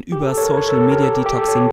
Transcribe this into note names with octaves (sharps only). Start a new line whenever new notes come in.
G4
A4
C#5
A#4
C#5
A4
G4
A#4
A4
G4
G4
A4
C#5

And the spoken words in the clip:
über Social Media Detoxing